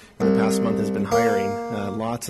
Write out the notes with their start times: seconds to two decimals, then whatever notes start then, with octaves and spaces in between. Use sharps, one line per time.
0.21 C2
1.12 A#3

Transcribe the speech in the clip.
in the past month has been hiring. Uh, lots